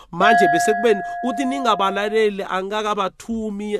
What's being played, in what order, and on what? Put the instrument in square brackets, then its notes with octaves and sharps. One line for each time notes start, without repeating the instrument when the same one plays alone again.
[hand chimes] F5 G#6